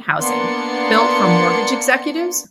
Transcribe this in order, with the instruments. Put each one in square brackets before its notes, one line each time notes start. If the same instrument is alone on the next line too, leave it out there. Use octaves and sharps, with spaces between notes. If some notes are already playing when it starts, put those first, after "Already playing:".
[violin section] A#3 B3 D4 D5 C6 C#7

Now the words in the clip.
housing, built for mortgage executives,